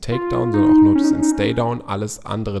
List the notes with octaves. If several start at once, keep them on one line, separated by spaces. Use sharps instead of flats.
F4
D#4
C#4
D#4
C#4
D#4
C#4